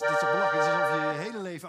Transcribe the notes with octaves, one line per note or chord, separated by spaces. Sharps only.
A#4 D5 G5